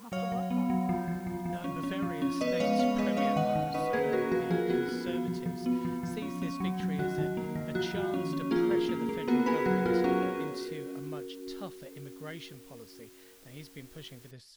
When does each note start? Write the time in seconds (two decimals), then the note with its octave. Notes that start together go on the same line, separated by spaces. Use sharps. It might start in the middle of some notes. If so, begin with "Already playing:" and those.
0.12 F#3 C#5 F5
0.32 F#3
0.50 B3
0.70 F#3
0.89 F3
1.08 F3
1.27 F3
1.46 F3
1.64 C#4
1.83 C#4
2.02 F3
2.22 C#4
2.41 B3 B4 D#5
2.60 G#3 C#5 F5
2.79 B3 C#5 F5
2.98 G#3 B4 D#5
3.17 C#4 C#5 F5
3.36 D#3 D#5 F#5
3.56 D#3
3.74 C#4 B4 D#5
3.93 A#3 G#4 B4
4.12 C#4 F#4 A#4
4.31 F3 F#4 A#4
4.50 F3 F4 G#4
4.70 B3 F#4
4.88 B3
5.08 F3
5.28 F3
5.46 F3
5.66 B3
5.85 F3
6.03 F3
6.22 C#4
6.42 C#4
6.60 F#3
6.80 F#3
6.99 D#3 F#4
7.18 D#3
7.37 A#3
7.55 D#3
7.75 F3 F#4
7.95 F3
8.14 C#4
8.33 C#4
8.51 A#3 F4 G#4
8.71 A#3
8.89 A#3
9.09 A#3
9.28 B3 F#4 A#4
9.46 B3 G#4 B4
9.65 F#3 F#4 A#4
9.86 F#3 F4 G#4
10.04 C#4 F#4 A#4
10.23 C#4